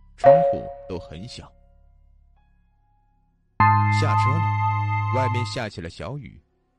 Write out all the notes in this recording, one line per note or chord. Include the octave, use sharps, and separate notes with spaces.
C#5 F5
G#2 A5 C6 D#6 C7